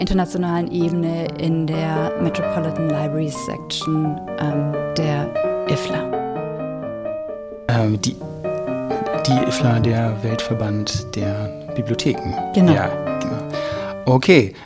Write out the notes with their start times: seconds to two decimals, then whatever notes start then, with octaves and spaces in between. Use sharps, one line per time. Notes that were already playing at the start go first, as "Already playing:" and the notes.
Already playing: F#3 G5
0.11 D4
0.34 A#2
0.57 A#2
0.80 G3
1.04 D4
1.26 D3
1.50 D3
1.73 G3
1.96 A3 D5
2.19 G2
2.34 D5
2.42 G2 D#5
2.66 D3
2.77 D5
2.88 G3 D#5
3.12 C3
3.35 A#3 C6
3.58 D#3
3.81 G3 D6
3.95 G5
4.04 F#2 F#5
4.28 A#3 D5
4.50 D3 D#5
4.73 A3 D5
4.97 A#2
5.04 D5
5.20 D#4
5.35 D#5
5.44 F#3
5.66 F#3 D#5
5.89 C3 D#5
6.13 A3 F#5
6.35 D#3 D#5
6.59 C4 D#5
6.82 A2 D5
7.05 D#4 D#5
7.28 A3 D5
7.51 A3
7.75 F#2
7.98 F#2
8.21 D#3
8.44 F#3 D#5
8.67 C3 D#5
8.90 A3 G5
9.06 D5
9.13 D#3 D#5
9.31 F#5
9.37 C4 D#5
9.60 D3
9.83 D#4
10.06 G3
10.29 A#3 D5
10.52 A2
10.76 D#4
10.99 F#3
11.22 A3 D#5
11.44 D3
11.68 D3 D5
11.91 F#3
12.14 A3 G5
12.33 G5
12.37 F#2 F#5
12.60 F#2 D#5
12.83 D3 D5
13.07 C4 D#5
13.30 D3
13.53 D#4 D5
13.76 G3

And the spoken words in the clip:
internationalen Ebene in der Metropolitan Libraries Section ähm, der IFLA. Ähm, die die IFLA, der Weltverband der Bibliotheken. Genau. Ja, genau. Okay,